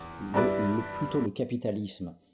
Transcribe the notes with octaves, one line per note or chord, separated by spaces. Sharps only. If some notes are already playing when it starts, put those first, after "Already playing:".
Already playing: E2
G2 G3 E4 B4 D5